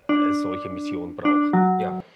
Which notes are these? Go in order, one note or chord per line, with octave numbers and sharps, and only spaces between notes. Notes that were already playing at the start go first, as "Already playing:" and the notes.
D4
D4
F#3